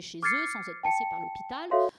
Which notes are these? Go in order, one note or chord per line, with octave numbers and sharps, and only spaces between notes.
D6 F6 G#6 A6 C7 C#7
G5 A5 C#7
F#4 A4 C#5 E5 F5 C6